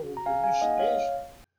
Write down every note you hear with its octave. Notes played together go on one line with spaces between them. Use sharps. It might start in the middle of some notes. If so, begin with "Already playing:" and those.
Already playing: F#4
A#5
C#4 G#4 F5 G#5
F5 G#5
A#3 D#4 G#4 D#5 F#5
C#5 F5